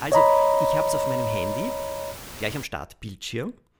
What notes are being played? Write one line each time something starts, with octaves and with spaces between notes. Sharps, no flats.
C#5 D#5 A#5 B5